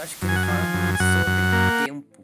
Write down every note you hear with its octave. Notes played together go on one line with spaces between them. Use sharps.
F#2
G#5
F#5
F3 G#5
F#2
G#5
F#2 F#5
F#2
A#3